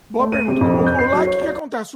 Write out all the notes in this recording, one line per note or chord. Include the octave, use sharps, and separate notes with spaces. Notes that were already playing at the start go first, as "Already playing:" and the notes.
A3
D#7
C3
F2
F2
G6
C7
F#3
C#5
D5